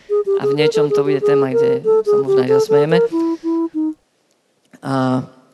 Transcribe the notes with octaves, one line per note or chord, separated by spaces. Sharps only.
G#4
G4
G#4
A#4
A4
G#4
G4
G#4
A#4
A4
G#4
G4
A4
A4
A#4
E4
E4
D#4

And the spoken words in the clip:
A v niečom to bude téma, kde sa možno aj zasmejeme. A